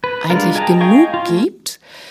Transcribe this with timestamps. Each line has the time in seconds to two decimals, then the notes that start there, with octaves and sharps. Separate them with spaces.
0.04 B4
0.30 G3 G#3 D4 F4 A#4
0.55 G#4 D#5 G5 A5 A#5
0.81 D#5 F5 G5 G#5 C#6
1.14 F4
1.30 A3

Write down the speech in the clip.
eigentlich genug gibt